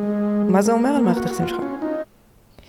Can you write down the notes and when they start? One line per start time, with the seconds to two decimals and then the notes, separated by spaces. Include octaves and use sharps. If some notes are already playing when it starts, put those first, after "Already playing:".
Already playing: G#3
0.65 A#3
0.96 A#3
1.04 B3
1.17 F#4
1.30 F#4
1.43 F4
1.62 C#4
1.82 D#4